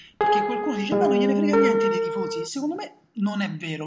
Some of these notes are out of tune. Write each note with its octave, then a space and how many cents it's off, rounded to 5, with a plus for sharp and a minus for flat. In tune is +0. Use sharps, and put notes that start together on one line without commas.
G#4 +10
G#3 -45
A#4 -40